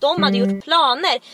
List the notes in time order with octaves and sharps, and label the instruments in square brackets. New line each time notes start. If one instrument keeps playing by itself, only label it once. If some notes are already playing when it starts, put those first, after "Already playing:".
[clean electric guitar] G3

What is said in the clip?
De hade gjort planer.